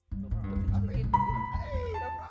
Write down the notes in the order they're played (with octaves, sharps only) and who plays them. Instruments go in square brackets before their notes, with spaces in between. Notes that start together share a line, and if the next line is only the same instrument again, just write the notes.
[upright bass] G2
A2
G2
F2
G2
B2
A2
[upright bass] G2 [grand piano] B5
[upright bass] B2
A2
F2
E2
[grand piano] A5